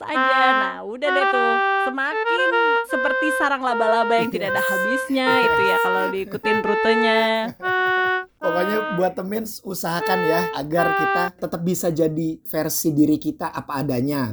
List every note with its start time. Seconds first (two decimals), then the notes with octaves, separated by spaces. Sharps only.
0.15 C4
1.07 F#4
1.21 G4
1.33 G4
2.12 A4
2.25 A#4
2.38 C5
2.52 A#4
2.90 C5
3.70 A#4
4.48 C5
5.27 A#4
6.45 A4
6.65 A4
7.63 F#4
8.42 D#4
10.00 A4
10.78 G4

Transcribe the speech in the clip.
aja. Nah, udah deh tuh. Semakin seperti sarang laba-laba yang tidak ada Yes. habisnya itu ya Yes. kalau diikutin rutenya. Pokoknya buat temen usahakan ya agar kita tetap bisa jadi versi diri kita apa adanya,